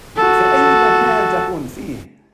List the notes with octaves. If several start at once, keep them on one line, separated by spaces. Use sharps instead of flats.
F#4 A4